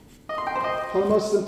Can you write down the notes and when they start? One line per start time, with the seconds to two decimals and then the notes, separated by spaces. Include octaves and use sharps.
0.29 D#5
0.38 C6
0.47 G5
0.55 C5
0.64 D#5